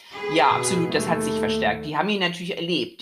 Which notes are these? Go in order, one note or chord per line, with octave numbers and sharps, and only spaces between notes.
G#4 B4
B2
D#2 A3